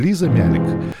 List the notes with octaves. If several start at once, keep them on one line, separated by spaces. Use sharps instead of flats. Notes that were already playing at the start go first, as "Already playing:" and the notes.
G2 B2 E3 F3 G#3 C4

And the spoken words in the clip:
Лиза Мялик.